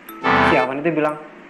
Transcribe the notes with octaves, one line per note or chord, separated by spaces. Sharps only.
E2 C3 E3 G3 B3 A4